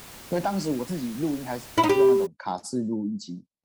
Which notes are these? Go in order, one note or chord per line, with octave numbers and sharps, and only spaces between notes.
E4
D#4
G4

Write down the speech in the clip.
因为当时我自己录音还是用那种卡式录音机，